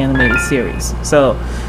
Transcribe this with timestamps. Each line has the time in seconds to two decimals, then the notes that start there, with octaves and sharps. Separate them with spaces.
0.15 G#6
0.20 A6
0.25 D7
0.30 F6
0.36 D#7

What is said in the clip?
animated series so